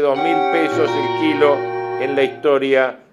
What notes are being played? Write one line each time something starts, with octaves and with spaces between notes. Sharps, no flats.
C#4 G4 F#5 G5
A#2 F#4
A#4 G5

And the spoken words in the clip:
dos mil pesos el kilo en la historia